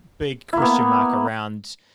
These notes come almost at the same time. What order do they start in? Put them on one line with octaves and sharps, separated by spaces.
E4 A#3 B3